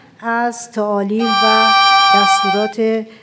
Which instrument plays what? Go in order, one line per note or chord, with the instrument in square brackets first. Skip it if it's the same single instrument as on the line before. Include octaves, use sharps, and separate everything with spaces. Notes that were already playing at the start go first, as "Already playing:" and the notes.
[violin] G5 [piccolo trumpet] D6